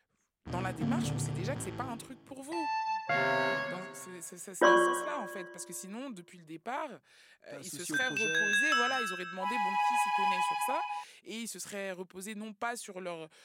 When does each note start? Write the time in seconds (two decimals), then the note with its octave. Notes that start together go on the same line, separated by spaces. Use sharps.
0.47 D#2 B2
0.81 A2 D3 A#3 C4
1.03 D#2 A#2 D3
1.55 A1
2.53 A5
3.09 C3 D#3 B3 C#5 F5
4.61 F4 C#5 D5 C6 C#6
7.94 G6
8.17 E7
8.35 G#6
8.53 G#6
8.72 E6
9.41 G#5 B5